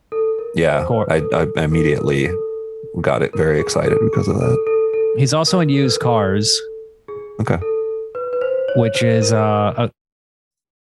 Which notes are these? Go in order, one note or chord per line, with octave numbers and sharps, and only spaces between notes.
A4
A#4
C5
B4
A4
A4
A#4
A4
A#4
G#4
A4
G#4
A4
A4
A4
A#4
A4
B4
A#4
A4
G#4
A4
B4
B4
C5
C#5
C5
A#4